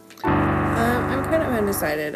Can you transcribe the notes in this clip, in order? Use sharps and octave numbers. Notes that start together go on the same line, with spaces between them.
G1 D2 D4 E4 F#4 A5